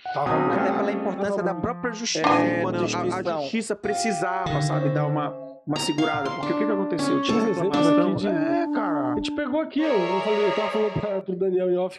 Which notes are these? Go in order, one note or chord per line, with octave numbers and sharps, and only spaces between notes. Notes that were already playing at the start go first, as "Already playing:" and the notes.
F#5
B1 F#3 C4 D#6
G3 A3 C4 C#4 F4
F3
D#1 D4 G#5
F4 G4
D3 D#3
C#4 C5 E5
A#5
F5
C6
D4
C#4
A4
D4
D4
G#4 A#4 C#5 D5 E5 A#5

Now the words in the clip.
Tava muito- Até Cara, pela importância tava da muito- própria justiça É, enquanto não, a- instituição. A, justiça precisava, sabe, dar uma, uma segurada, porque o que que aconteceu? Tinha exemplos reclamação. aqui de- É, cara. A gente pegou aqui, eu, eu, falei, eu tava falando pra, pro Daniel em off